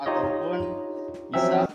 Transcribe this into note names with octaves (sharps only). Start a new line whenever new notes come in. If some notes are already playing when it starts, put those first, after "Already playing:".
D#4 F4 G4 C#5 D#5
F3 F#3 C4 C#4 E5